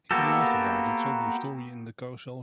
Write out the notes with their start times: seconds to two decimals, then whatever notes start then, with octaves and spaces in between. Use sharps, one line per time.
0.11 A#3 B3 F#4 G4 A4